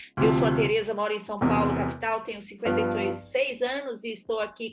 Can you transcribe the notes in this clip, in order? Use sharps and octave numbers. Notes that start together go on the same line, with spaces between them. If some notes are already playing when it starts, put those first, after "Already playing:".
D2 C3 F3
E1 E2 C3
G2 F3 B3